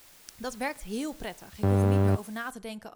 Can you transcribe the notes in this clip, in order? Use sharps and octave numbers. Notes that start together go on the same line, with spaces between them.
G2